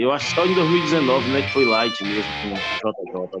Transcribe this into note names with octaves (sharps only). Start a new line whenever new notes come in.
B2 F3
G2
D5
D2
A4 C5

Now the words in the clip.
Eu acho que só em 2019, né? Que foi light mesmo com o JJ,